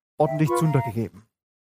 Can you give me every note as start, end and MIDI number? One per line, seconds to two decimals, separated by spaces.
0.23 0.38 76
0.23 0.38 79
0.47 0.59 65
0.47 0.59 71
0.47 0.59 83
0.47 0.59 85
0.63 0.87 77
0.63 0.87 82